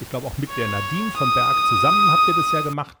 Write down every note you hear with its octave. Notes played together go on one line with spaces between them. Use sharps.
C#5
D#6